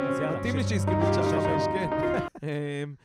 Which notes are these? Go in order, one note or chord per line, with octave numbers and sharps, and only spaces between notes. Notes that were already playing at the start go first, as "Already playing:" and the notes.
Already playing: C4 C#4
G2
D#4
G4
F4
D#4
D#4
D#4
F4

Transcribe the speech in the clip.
אז יאללה. מתאים לי ש- שיסגרו את שער חמש. כן. אה,